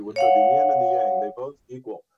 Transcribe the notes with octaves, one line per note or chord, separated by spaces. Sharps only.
C#5 F5 F#5